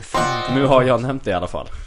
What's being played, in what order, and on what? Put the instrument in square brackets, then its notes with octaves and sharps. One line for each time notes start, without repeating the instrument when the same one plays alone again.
[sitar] C4 [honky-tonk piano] F4 D#5 G5 [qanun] D5 F#5 [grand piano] C6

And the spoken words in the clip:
Fan, det Nu har jag nämnt det i alla fall.